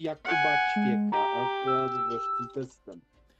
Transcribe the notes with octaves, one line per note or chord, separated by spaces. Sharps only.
F#5 G#5
G#3
G4 A#5
E6